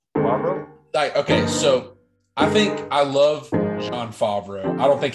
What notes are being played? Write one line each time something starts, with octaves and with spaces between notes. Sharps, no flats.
D#2 D3 G#3 C4
G1 G2 F3 A#3 D#4
G2 D3 G#3 D#4 G#4
G#1 G#2 F3 G#3
D3 F3 C4 G4